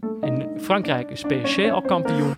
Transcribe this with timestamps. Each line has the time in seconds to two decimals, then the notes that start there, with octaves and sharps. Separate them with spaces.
0.03 A3 A4
0.23 D#4 D#5
0.83 D4 D5
1.24 D4 D5
1.44 C#4 C#5
1.64 C#4 C#5
1.85 C4 C5
2.05 A#3 A#4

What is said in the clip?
in Frankrijk is PSG al kampioen.